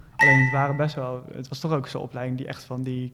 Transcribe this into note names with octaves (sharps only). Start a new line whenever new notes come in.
A5 A#6 B6